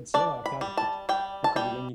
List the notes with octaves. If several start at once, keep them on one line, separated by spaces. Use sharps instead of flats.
D4 D5
B5
G3
A5
G3 G5
A5
G3 G5